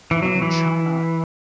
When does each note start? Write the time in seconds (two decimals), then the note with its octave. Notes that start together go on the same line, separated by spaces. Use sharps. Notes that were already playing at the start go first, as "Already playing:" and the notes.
0.11 E3
0.22 F#3
0.42 E3